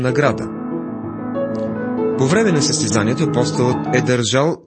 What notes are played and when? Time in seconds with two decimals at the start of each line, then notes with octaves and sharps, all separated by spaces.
0.08 E3 A4
0.24 A2
0.40 A1
0.55 B3
0.71 E3
0.87 A2
1.03 A1
1.18 B3
1.33 E3 C#5
1.50 A2
1.55 C#5
1.66 A1
1.75 B4
1.81 B3
1.96 E3 A4
2.13 A2
2.28 A1
2.44 B3
2.60 D#3
2.76 G#2
2.91 A1
3.07 A1
3.22 D#3 G#4
3.38 G#2 B4
3.54 A1 A5
3.64 A5
3.70 A1 G#5
3.86 D#3 F#5